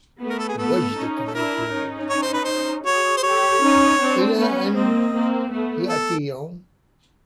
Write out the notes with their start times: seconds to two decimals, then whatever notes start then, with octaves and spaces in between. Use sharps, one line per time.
0.20 A3 B3
0.30 A#4
0.39 A4
0.49 G#4
0.58 A3 B3 A4
0.95 C#4 D#4
1.28 A4
1.34 D4 E4 A#4
1.71 C#4 D#4
2.10 C#5
2.22 C5
2.34 B4
2.45 C5
2.85 F#4 G#4 C#5
3.17 C5
3.23 G4 A4 C#5
3.62 C#4 D#4
3.99 C4 D4
4.37 B3 C#4
4.75 A#3 C4 D#5
5.13 A#3 C4
5.51 A3 B3
5.89 A4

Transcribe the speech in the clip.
الوجد كما يقول باللغة العربية. إلى أن يأتي يوم